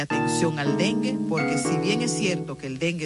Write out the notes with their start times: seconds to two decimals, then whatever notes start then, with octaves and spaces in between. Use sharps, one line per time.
0.10 A#2 D#3 A5
0.66 D3 G#3 A3 D#4
1.37 C#3 B3 F5 C#7
1.65 D3 E3 F#4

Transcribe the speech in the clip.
atención al dengue, porque si bien es cierto que el dengue